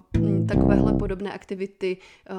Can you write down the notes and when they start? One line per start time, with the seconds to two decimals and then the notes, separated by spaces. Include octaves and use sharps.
0.14 A2 E3
0.53 E1 C2